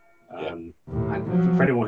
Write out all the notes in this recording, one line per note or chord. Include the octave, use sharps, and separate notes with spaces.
D#2 A2
F3 F#3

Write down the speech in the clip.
Yeah. And for, anyone